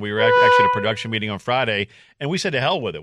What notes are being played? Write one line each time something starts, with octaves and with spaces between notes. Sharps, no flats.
B4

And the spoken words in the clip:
We were actually at a production meeting on Friday, and we said to hell with it.